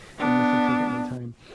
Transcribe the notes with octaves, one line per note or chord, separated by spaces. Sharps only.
B3 D4